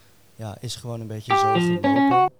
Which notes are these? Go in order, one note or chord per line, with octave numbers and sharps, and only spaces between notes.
G4
F3
C#4
C#4
F#4